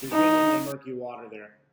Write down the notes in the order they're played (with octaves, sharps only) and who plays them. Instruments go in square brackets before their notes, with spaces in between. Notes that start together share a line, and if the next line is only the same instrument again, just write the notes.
[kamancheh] D#4